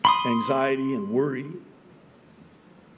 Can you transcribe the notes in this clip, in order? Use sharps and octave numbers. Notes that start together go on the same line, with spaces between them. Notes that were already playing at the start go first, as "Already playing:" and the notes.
B5 C6 D#6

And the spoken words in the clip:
anxiety and worry.